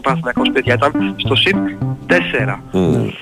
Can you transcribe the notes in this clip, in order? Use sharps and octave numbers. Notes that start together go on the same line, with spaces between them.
E3
B3 D4
A2
G3 D4
A2
G3 D4
C3
F3 C4
C3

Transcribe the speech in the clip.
Παναθηναϊκός παιδιά ήταν στο συν 4. Μμ.